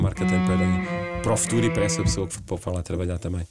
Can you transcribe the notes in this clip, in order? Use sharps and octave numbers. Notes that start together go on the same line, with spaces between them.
F#3
F3
E3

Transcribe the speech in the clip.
marca tem para, para o futuro e para essa pessoa que for para lá trabalhar também.